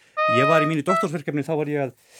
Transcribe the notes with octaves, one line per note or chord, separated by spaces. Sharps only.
D#5
E5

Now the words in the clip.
Ég var í mínu doktorsverkefni, þá var ég að